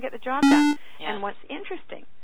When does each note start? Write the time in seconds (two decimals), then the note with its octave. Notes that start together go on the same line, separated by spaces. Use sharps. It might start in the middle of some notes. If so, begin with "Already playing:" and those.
0.43 C#4
0.51 D4